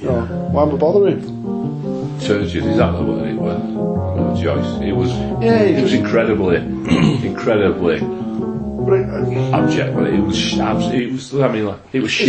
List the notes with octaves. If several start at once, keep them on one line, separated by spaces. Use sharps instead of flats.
F2
C#3 F3
F2
C#3 F3
A#2
G3 A#3
A#2
G3 A#3
D3
G3 C4
D3
G3 C4
F2
C#3 E3 A3 C#4
F2
C#3 E3 A3 C#4
A2
F3 G#3
A2
F3 G#3
F#2
C#3 F3 A#3 D4
F#2
C#3 F3 A#3 D4
C#2
B2 F#3
C#2
B2 F#3
G#2
F3 G#3
G#2
F3 G#3
C2
A#2 F3
C2
A#2 F3
A#2
G3 B3 D4 F4
A#2
G3 B3 D4 F4
A2
F#3 A3
A2
F#3 A3
C#2
B2 G3
C#2
B2 G3
C3
D#3 G3 B3
C3
D#3 G3 B3
C2
A#2 F3 A3
C2
A#2 F3 A3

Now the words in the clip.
You know, why am I bothering? Turgid, is that the word it was? Under Joyce. It was Yeah, it it was incredibly incredibly But it, uh, abject. It It was it was I mean like it was shit.